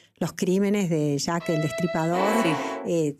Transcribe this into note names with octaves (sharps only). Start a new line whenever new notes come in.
E5
A#3 C4 C#4 E4 F#4 A4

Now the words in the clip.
los crímenes de Jack el Destripador, Sí. eh,